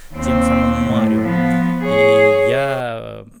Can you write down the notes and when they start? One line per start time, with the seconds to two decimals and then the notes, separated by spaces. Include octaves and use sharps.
0.13 D#2 C4
0.87 A2
1.22 F3 B3
1.82 G#4 C#5